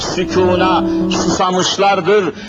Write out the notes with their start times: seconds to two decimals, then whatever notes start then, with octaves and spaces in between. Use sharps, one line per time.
0.15 E4
0.30 G2
0.44 G2
0.58 E4
0.73 F#3
0.86 E4
1.01 F#3
1.15 E4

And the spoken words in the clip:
sükuna susamışlardır.